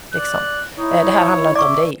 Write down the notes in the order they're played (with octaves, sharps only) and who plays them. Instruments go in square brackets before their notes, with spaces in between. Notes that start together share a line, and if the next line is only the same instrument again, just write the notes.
[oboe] D5 [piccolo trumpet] F#6
[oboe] D#4 [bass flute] E4 [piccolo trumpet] C#5
[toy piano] D5 C#6 [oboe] E5 [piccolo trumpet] D6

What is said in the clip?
Liksom. Eh, Det här handlar inte om dig.